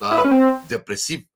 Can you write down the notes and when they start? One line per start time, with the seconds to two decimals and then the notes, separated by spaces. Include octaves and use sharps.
0.11 E4
0.18 B4
0.25 C#4
0.31 C4